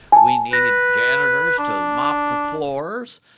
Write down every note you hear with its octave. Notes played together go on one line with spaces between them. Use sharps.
G#5 A5
B4 A#6
D4